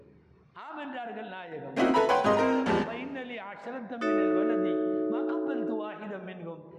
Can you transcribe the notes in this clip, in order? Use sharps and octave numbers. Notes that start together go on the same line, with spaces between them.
A#3 C4 C#4 D#4 E4 F#4
A4 B4 E5 A#5 B5
B4 C#5 F#5 G5 C6
G#2 C3 G#4 D#5 C6
C4 A#4 D#5 A#5
A1 E2 F3 G3 G#3
D#4 F#4 A4 C#5 E5